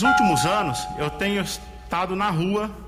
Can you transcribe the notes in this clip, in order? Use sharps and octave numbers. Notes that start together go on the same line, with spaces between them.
F#5 G#5 F6